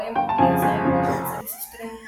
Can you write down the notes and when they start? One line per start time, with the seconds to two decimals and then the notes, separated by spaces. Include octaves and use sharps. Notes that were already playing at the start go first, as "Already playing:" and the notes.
0.16 G1 G5
0.29 A5
0.38 F2 C#3 F3 G#5
0.62 G1 G#5
0.85 F2 C#3 F3
1.08 F1